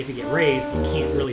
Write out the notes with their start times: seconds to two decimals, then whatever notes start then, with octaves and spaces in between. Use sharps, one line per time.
0.20 D4
0.70 D#2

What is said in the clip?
if you get raised, you can't really